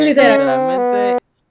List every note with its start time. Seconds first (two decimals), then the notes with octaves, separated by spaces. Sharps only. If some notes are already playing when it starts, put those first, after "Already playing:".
0.18 C#4
0.48 C4
0.77 B3